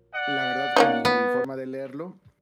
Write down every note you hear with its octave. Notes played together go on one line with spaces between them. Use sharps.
D5 F#5
A#3 C#4 D#4
B3